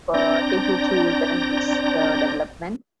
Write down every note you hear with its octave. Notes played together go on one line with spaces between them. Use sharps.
C4 D4 D5 A#5 G6 A#6